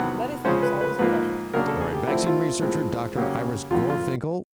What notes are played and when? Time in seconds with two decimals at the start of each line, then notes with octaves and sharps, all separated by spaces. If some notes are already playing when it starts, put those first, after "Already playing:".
Already playing: E2 C3 D#3 F#3 B3 F#5
0.45 C#3 F3 G#3 C#4 C5
0.62 B4
0.81 B4
0.99 G#2 F3 A#3 B4
1.54 C#3 F#3 A#3 D4 A#4
1.67 A4
1.81 G#4
1.94 G4
2.07 D3 F3 A3 C4 E4
2.27 F4
2.62 A2 F3 G#3 C4
3.16 C#3 F#3 A#3 C#4 G4
3.71 F2 D3 F3 F4
3.90 F4